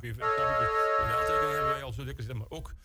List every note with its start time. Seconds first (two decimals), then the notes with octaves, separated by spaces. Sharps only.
0.21 A4 C#5 D#5 F5